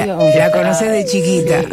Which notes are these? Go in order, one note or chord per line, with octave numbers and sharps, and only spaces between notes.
D#5
E5
B4